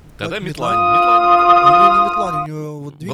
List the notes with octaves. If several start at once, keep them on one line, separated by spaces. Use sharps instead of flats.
F4 D#6